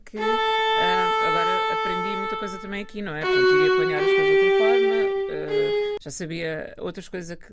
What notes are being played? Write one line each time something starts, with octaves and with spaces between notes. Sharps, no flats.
A4
F#4
G4
G#4